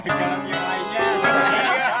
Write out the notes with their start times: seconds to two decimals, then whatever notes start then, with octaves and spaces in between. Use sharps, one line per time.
0.09 C#3 G3 G#3 D4
0.52 G#4 B4 C5 E5 F#5
0.99 G4
1.24 C#4 E5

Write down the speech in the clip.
Kegagalan yang lainnya.